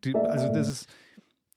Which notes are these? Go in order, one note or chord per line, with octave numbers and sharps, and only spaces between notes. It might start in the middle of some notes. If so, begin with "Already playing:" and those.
A#3 D5 E5
D5 E5
A2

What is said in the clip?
Die, also das ist.